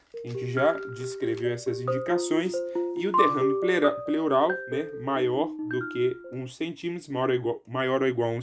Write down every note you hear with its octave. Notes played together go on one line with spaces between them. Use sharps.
A#4
G4
G4 F6
G4
G4
G4
D5
G4
C5 D#6
F4
F4
C5
F4
F4
C6
D5 D6
G4
D5
D5 D#6
D5
G4
C5 G6
A4
A4
D#4
D#4
D#4
G6
F4 F6
F4
C5